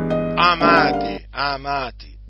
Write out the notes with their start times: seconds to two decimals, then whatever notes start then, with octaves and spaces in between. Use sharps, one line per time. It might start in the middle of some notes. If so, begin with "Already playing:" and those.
Already playing: G2 E3 G#3 B3
0.10 D#5
0.60 D3 G3 A#3 C#4 E5
0.77 F#5
0.93 F5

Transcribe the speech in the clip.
amati, amati